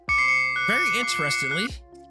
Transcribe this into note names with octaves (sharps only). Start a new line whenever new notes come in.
D6 C#7
C7
C#7
F#6
D6
F#6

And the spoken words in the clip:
very interestingly,